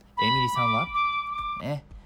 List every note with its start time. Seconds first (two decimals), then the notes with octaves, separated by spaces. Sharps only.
0.17 B5
0.55 D6
0.94 D6
1.32 D6